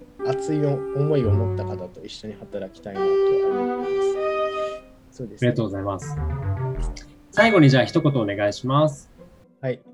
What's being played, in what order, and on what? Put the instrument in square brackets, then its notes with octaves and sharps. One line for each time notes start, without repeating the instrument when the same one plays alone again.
[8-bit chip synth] C#4 [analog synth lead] G4
[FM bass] G2 [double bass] F#3
[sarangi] G4
B3
G4
D#5
[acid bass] D3
D#2
C#3
G2
C3
E1
[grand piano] G#6 C#7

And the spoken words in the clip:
熱い思いを持った方と一緒に働きたいなとは思ってます。そうです、ね、ありがとうございます。最後にじゃあ一言お願いします。はい。